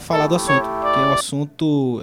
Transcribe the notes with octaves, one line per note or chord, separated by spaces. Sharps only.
A3 E4 G4 A4
C#5
D5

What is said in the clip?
falar do assunto, que é um assunto